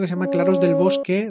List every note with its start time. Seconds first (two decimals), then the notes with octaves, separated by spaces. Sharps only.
0.17 C#4